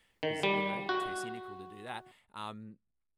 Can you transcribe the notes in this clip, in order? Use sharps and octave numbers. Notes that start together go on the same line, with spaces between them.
D#3
G3
F#4